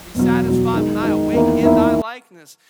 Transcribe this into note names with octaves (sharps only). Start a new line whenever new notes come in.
E2 B2 F#3
E2 B2 F#3
D#3 G#3 D#4
D#3 G#3 D#4
E2 D#3 A#3 E4
E2 D#3 A#3 E4